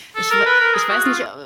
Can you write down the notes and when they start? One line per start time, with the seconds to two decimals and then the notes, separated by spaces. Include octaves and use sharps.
0.15 A4
0.31 A#4
0.46 B4
0.60 A#4
0.74 G#4
0.90 F#4
1.04 F4